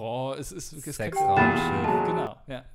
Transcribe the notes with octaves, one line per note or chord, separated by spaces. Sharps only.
G4 G5
E2 A#2 B5 A6 E7
F#3 G#3 A5